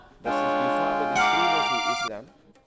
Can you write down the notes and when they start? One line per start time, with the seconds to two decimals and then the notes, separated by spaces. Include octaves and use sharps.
0.25 G#3 D4 F4 C#5 G5
1.16 F5 F#5 A#5 D6